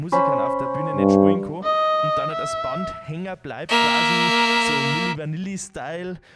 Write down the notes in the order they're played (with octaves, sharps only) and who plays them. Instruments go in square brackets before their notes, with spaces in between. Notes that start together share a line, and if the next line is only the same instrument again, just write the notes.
[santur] C#4 C5 B5
[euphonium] G2
[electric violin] D#5
E5
[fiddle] A#3 E5